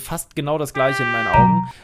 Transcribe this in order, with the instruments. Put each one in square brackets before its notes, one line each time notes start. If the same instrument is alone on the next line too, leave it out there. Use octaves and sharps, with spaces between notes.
[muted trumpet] G4
[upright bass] B2 F#3 [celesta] A#5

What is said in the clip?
Fast genau das gleiche in meinen Augen.